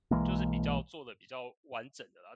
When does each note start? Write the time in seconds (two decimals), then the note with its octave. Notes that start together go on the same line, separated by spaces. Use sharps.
0.11 B1 E3 G#3 A#3